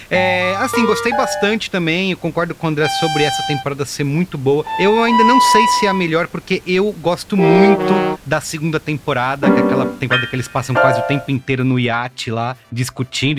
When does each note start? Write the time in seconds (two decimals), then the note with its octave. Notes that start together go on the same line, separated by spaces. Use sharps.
0.14 G#2 G5 A5 C7
0.41 D6
0.73 A#4 B5
1.12 D5 G5 G#5 F#6
2.84 G5
4.66 A5
5.10 B5
7.37 G3 A#3 E4 G4
7.77 D#3 F#3
9.43 G3 A#3 B3 C#4 D4
10.10 F6 G6 A6 A#6 D#7 G7
10.75 C5 D5 E5 F5 A5 F6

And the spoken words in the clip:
É, assim, gostei bastante também. Eu concordo com o André sobre essa temporada ser muito boa. Eu ainda não sei se é a melhor, porque eu gosto muito da segunda temporada, que é aquela temporada que eles passam quase o tempo inteiro no iate lá, discutindo.